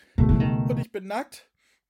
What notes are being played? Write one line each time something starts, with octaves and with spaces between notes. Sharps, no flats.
C#2 B2 D#3 A3
E3
D#3